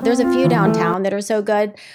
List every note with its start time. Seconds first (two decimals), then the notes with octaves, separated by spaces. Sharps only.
0.02 C4
0.24 F4
0.44 E3
0.65 A3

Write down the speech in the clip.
There's a few downtown that are so good,